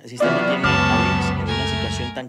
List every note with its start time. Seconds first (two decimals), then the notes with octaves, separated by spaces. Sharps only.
0.20 C3 E3 F#3 B3 F4 F#4 D5
0.64 C#2 F#2 C#4 A5 D6 F6
1.46 A3 A#4 G#5